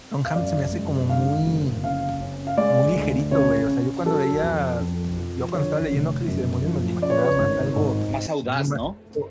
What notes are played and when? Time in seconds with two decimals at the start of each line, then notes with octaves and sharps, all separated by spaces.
0.25 F5
0.35 F#2 D5
0.72 G#3
1.09 D3 F5
1.46 F#1
1.83 C#3 F5
2.20 C#4
2.47 F5
2.57 G#3 D5
2.95 D2
3.31 C#3 C#5
3.69 C#4
4.05 F#3 A4
4.43 F2
4.80 F2
5.17 F3
5.54 D3 C#5
5.91 F1
6.28 F#2
6.65 F3
7.02 C#3 D5
7.10 C#5
7.17 B4
7.25 C#5
7.39 G#1
7.76 G#2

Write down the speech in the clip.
Tom Hanks se me hace como muy muy ligerito, güey. O sea, yo cuando veía yo cuando estaba leyendo Ángeles y Demonios me lo imaginaba más algo Más audaz, ¿no?